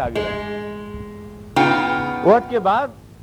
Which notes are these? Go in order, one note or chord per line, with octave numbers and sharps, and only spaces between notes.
G#3
C#3 B3 D#4 F4 G5